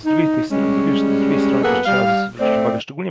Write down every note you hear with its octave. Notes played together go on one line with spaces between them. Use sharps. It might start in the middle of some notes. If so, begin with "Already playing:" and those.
D#4
G3 G#3 C#4
F#2 A#3 B3 G#4 A4 F#5
G3 F5
A3 C4 D5